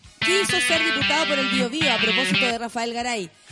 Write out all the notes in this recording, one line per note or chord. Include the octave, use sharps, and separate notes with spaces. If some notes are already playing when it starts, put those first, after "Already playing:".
A3
B3
G3
A3
G3
F#3
G3
F#3
G3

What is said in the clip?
Quiso ser diputado por el Bio Bio a propósito de Rafael Garay.